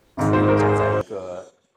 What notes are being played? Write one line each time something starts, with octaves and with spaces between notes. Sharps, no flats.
G#1 G#2 D#3 G#3
C5
A#4
G#4
C5
C5